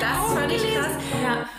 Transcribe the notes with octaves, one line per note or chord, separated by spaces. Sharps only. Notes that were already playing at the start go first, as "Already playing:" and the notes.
Already playing: D#2 C#3 F3
D#2 C#3 F#3 A#3 C#4
D#2 D#3 A#3 C#4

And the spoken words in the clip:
das auch fand ich gelesen. krass. Ja,